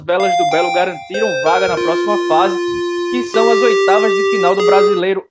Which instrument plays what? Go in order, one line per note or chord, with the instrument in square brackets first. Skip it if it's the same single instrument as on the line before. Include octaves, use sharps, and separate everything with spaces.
[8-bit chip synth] F5
G5
C5
A#4
F4
F4
G4
G#4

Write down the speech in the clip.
Belas do Belo garantiram vaga na próxima fase, que são as oitavas de final do Brasileiro